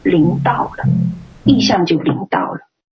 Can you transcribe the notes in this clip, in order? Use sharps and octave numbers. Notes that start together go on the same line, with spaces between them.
C#3 F3 A#3
C3 F3 G#3
A#2 G#3 C4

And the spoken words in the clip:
临到了，意象就临到了。